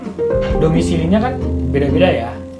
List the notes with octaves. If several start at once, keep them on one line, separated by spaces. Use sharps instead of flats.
A#4
G3 C5
F2
C3
F1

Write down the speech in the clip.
domisilinya kan beda-beda ya